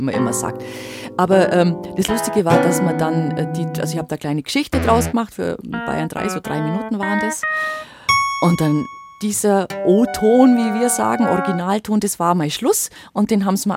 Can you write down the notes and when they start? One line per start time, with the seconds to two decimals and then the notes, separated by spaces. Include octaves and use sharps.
0.14 G#2 B2 C4
1.32 F3 G3 D4
2.08 E3 D#4 E4 G#4
2.50 D#3 E3 A3 B3 C#4 D4
4.73 E2
5.74 A#3
6.17 F#3
6.45 A3
7.03 D#4
7.43 D#5
8.09 C#6
9.70 G3
10.07 F#5
10.53 A#3
11.19 C#4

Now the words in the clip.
man immer sagt. Aber ähm, das Lustige war, dass man dann äh, die, also ich habe da eine kleine Geschichte draus gemacht für Bayern 3, so drei Minuten waren das. Und dann dieser O-Ton, wie wir sagen, Originalton, das war mein Schluss und den haben sie mal